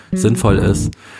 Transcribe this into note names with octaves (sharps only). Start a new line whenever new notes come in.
F#3
G#1 E2 A2 D3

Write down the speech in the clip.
sinnvoll ist.